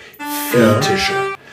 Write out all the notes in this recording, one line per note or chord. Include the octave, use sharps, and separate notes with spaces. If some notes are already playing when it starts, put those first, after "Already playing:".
D4
G#3
G3
G4